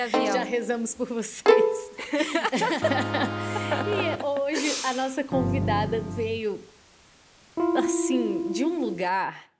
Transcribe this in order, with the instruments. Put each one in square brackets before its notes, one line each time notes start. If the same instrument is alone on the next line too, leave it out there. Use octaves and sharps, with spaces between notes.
[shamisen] A3 C4 D#4
G#4 A4 B4
[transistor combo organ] G#2 D#4 F4
[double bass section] G1 [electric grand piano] C3 F3
[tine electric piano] E4 F4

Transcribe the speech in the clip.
avião. Já rezamos por vocês. e hoje a nossa convidada veio assim de um lugar